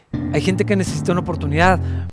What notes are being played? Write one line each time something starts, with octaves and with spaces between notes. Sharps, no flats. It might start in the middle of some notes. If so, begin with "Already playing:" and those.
F2 C3 A#3 D4
A2
G2 D3 A3 C4
F2 D3
F2 C3